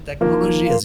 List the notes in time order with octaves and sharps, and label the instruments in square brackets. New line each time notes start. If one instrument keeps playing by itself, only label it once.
[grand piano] F3 A#3 [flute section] D#4
[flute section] A#4 F5 C6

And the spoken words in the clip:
tecnologias.